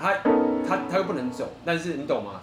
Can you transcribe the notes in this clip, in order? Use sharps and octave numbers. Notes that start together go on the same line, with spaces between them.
B3 C#4 D#4 A4 A#4